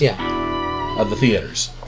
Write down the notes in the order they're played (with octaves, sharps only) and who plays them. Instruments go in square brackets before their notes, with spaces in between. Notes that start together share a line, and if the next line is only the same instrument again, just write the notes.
[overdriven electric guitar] E2 [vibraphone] D4 E4 F#4 [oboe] D5 [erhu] B5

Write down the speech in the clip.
yeah, of the theaters,